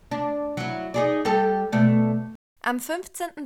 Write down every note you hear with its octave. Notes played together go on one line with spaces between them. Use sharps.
D4
F#3 E4
D#4 G#4 D5
G3 G4 A4
B2 A3 D5